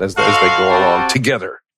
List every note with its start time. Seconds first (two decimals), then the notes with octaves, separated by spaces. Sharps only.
0.16 F#4 A4 C5 D#5 F5
0.69 G3 C4 F#4 G5 A5